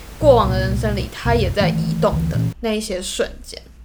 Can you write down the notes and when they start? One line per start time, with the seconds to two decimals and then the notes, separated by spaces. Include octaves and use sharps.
0.22 A#1
0.43 C2 A#2
1.25 F#1 C2
1.60 D#3 E3 A3
2.12 D2 E3
2.35 A#2 E3 C#4